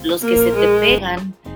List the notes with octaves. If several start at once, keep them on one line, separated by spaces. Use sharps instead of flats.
A#3 A#4
G#3